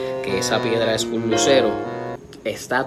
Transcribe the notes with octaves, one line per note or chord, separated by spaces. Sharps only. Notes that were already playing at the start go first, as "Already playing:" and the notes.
Already playing: C3 G4 C5 F5
B2
B2
A#2
A#2
G#2 F4 A#4 C#5 F5
B2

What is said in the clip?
que esa piedra es un lucero, está